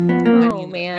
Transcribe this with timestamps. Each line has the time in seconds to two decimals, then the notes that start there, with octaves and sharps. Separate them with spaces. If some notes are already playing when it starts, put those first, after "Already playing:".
Already playing: F2 F3
0.09 B3
0.26 A#3